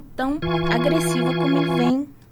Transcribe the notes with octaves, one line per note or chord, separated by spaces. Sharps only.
E3 F4 G#5 C#6